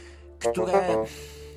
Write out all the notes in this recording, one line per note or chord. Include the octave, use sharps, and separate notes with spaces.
A#2
A2
G3
A2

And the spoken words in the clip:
które